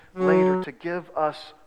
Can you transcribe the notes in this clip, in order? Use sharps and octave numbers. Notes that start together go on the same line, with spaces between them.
F#3